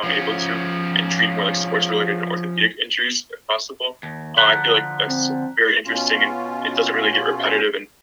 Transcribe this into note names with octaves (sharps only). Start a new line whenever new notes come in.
F3 C#4
D#2
D3 F3 A#5 F#6 B6
C4
B2 C#4 F4